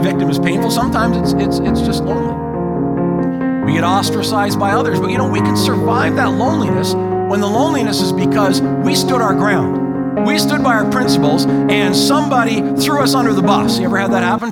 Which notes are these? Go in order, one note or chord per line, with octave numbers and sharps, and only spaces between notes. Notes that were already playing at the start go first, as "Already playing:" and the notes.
Already playing: C#3 F3
C#3
F3
A#3
D#2
F3
C#3
F3
D#2
D#2
A#3
A#3
F3
C#3
F3
C4
C4
G#2
C4
D#3
C4
G#2
D#3
F#3
G#2
G#2
F#3
D#3
C4
C4
G#2
F#3
F#4
F#4
F#4
C#3
C#3
F#3
C#3
C4
C#3
F#3
F#4
C#3
F#3
C4
C4
G#3
C#3
C4
G#3
C#3
C4
C#3
G#3
C#3
C#3
C4
C#3
C#3
C#3
C4
G#3
A#2
A#2
A#2